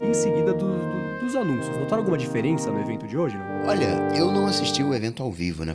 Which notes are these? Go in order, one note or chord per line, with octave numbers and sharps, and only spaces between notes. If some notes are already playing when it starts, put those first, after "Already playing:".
Already playing: F2 D#3 A#3 A#4
C5
C3 D#3 A#3
A#4
G4
G2 D3 G3 A#3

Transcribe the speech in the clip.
e em seguida do, do, dos anúncios. Notaram alguma diferença no evento de hoje, não? Olha, eu não assisti o evento ao vivo, né?